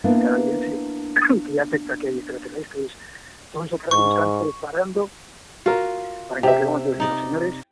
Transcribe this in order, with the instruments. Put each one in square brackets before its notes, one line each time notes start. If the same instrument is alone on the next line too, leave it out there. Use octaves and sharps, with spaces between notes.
[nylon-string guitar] A#3 B3 D4 E4 A#4
[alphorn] G#2 [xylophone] C#6
[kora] F4 [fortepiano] F#4 A#4
[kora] C3 [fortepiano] G4 E5
[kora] D#4 D5 D#5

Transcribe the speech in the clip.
canadiense que ya acepta que hay extraterrestres, todo eso que nos están preparando para en cualquier momento decirnos, señores,